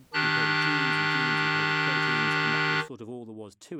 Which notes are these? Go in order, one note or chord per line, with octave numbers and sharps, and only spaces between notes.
D#3 D4 G4 F#6